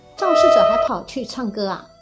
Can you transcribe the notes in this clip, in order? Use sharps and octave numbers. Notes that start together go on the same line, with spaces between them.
D#5 E5